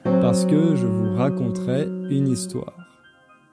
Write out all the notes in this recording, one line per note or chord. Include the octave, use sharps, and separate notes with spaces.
F#3 C4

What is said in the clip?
parce que je vous raconterai une histoire.